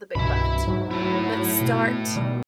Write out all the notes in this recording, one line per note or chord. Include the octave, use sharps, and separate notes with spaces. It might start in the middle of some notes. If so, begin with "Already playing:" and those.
C2 G2 B2 E3 E5 B5
G#2 F#3
A3 E4
B2
B2 D#3 G3